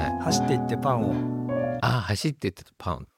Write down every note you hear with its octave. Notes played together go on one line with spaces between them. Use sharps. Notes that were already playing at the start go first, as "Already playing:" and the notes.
Already playing: F2 F3 B3 F4 G#5
B2 G#3 C#4 F#5
B2 A3 D4
C#5
D5
F5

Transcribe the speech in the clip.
走っていってパンを、はい、ああ走っていってパン。